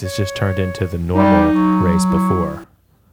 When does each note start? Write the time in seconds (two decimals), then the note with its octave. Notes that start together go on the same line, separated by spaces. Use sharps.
0.05 C#5
1.15 G3 D#4
1.51 F#3
2.10 E4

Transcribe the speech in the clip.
has just turned into the normal race before